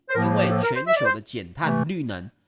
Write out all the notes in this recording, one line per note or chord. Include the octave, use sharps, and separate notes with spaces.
C5
A2 F3 A#3 A#4
E4
G4
A4
A#4
C5
E5
D5
C5
C3 E3 A3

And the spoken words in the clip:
因为全球的减碳绿能